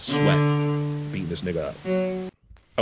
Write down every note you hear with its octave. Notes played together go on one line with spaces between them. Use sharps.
D3
F#3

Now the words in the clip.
sweat beating this nigga up. I